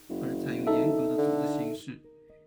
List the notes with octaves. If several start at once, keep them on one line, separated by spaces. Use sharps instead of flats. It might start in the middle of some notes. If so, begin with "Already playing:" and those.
F#1
D#4 A4 E5
D3